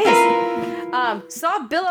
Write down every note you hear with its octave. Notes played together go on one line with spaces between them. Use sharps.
E4 F4 A#4 B4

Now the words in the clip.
is. Um, saw Bill